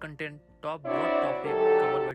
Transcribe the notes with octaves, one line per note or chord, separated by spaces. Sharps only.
C4 D4 E4 F#4 C#5 D5
G#2 F#3 G4 A4